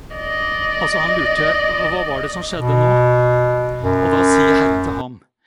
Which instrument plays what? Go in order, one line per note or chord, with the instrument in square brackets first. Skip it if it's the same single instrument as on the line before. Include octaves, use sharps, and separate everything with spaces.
[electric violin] D5 D#5
[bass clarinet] B2
F#2